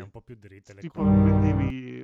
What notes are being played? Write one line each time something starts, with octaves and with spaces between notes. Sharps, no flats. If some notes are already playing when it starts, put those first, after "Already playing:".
B1 G2 B2 D#3 G3